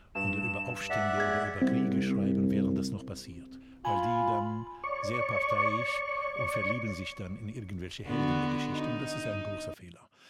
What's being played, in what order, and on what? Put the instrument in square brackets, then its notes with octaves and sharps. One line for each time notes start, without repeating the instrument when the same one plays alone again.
[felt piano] G2 [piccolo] E7
[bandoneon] D5 E5 F#5 [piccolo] B6
[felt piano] G#3 G#6
[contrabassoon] C2 [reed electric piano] C4
[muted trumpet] F4 [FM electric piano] G#5 [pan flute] B5
[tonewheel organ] C#5 D5 C#6
[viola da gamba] D3 B3 F#4
D#4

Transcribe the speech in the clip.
oder über Aufstände oder über Kriege schreiben, während das noch passiert. Weil die dann sehr parteiisch und verlieben sich dann in irgendwelche Helden der Geschichte. Und das ist ein großer Fehler.